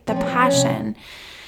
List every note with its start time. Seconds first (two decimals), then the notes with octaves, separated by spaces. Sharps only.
0.08 F3 C4
0.16 C#4
0.23 C4
0.30 F3
0.41 C#4
0.53 C3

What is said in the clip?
The passion.